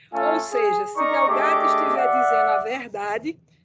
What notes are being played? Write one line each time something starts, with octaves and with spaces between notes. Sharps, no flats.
A3 C#4 F4 A4 F5 G#5
G#4
D#4 A#4 D5 A#5 C#6
A3 D4 G4 G#4 D#5 D6
D5 E5 F#5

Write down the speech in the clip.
Ou seja, se Delgado estiver dizendo a verdade,